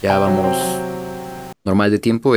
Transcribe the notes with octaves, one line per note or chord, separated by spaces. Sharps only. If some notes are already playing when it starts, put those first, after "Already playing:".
C3 G5
F#3
C4
F#3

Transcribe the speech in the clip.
Ya vamos normal de tiempo.